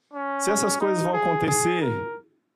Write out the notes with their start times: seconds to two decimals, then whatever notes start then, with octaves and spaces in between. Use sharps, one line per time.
0.13 C#4
0.81 D#4
1.13 G#4
1.48 G#4
1.82 A#4